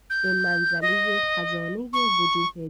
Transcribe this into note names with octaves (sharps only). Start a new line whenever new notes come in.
G6
D#5
C#6